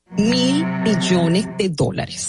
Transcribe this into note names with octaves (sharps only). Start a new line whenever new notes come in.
C3 F#3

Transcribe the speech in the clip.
mil millones de dólares.